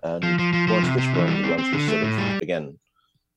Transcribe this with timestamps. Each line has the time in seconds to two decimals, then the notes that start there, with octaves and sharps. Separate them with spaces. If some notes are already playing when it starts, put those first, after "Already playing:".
0.23 F3
0.39 F3
0.53 F3
0.68 F3
0.83 C3
0.98 C3
1.14 E3
1.28 G3
1.44 C4
1.58 C4
1.73 D3
1.88 A3
2.03 A2
2.18 G3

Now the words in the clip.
And Laurence Fishburne, who runs this sort of, again,